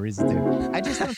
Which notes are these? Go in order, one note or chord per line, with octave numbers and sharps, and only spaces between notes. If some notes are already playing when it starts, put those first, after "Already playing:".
F#1 C4 E4 G#4
C4 E4 F#4